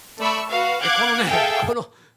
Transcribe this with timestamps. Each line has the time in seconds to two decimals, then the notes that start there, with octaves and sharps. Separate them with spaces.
0.19 A3 D5 B5 C#6 E6
0.48 F#4 B4 F5
0.80 F5 F#5 D6 F#6 G#6
1.27 G#4 A4 E5 F5 G5 G#5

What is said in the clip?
でこのね この